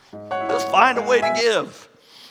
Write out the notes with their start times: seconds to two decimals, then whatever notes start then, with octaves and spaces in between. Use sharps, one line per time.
0.13 G#2
0.31 C#5 F#5
0.40 E4
0.49 C#5 F#5
0.68 B3
0.96 G#3
1.22 B2 E5 G#5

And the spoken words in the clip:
Just find a way to give.